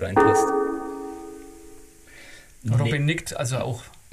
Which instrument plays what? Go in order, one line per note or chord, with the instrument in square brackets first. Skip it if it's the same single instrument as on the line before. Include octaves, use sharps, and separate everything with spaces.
[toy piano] C#4 E4 G#4 A4 D#5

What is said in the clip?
reinpasst. Robin nickt, also auch